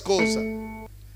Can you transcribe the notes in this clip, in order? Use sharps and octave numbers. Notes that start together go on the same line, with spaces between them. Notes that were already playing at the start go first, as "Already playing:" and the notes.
A3 C#7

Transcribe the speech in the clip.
coisas.